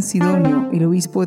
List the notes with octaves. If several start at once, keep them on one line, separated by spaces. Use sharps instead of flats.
D4
C#4
C4